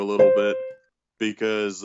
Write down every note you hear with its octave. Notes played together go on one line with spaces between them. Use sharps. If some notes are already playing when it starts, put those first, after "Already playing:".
C5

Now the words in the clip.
a little bit because